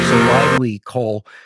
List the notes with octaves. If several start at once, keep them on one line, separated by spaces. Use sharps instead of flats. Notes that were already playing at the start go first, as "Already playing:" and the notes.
Already playing: F2 C3 F3 A#3
A#4
C5
C5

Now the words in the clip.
So, why do we call